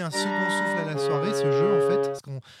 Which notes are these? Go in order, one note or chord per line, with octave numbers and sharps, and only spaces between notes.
G3 D4 A#5
C#3